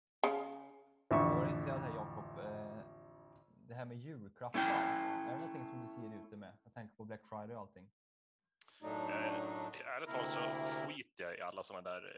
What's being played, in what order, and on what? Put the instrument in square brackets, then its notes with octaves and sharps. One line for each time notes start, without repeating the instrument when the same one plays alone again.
[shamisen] C#3
[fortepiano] A1 F2 D3 E5 C#6
[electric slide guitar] A3 C#4 E4 G5
[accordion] F#2 A2 F#3 A3 D4 D#4
D2 C3 A#3 E4 A#4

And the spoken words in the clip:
Jag är intresserad här Jakob. Eh, det här med julklappar. Är det någonting som du ser ute med? Jag tänker på Black Friday och allting. Eh, ärligt talat så skiter jag i alla sådana där